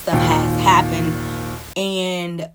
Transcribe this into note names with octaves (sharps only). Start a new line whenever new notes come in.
G#1 D#2 A#2 G5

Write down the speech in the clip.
stuff has happened and